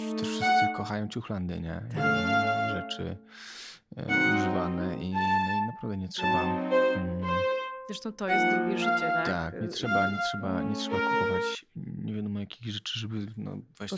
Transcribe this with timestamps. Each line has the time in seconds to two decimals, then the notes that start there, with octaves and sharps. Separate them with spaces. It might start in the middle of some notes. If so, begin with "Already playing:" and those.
Already playing: A3 D#4
0.41 F#5
1.98 A3 C#4 F5
4.08 F#3 C4 D#4 F#5
5.14 A5
6.18 F#3 C4 D#4 A5
6.71 C5
7.23 C5
8.28 F3 A#3 D#4 F#5
8.81 F5
9.86 F5
10.38 A3 C#4
10.91 A#4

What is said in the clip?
też wszyscy kochają ciuchlandy, nie? Tak. I rzeczy e, używane i no i naprawdę nie trzeba Mm. Zresztą to jest drugie życie, tak? Tak, nie trzeba, nie trzeba, nie trzeba kupować nie wiadomo jakich rzeczy, żeby no, właśnie